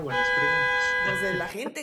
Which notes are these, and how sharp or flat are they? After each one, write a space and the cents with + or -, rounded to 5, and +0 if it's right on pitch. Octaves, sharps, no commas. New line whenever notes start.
B4 +20 G#5 -30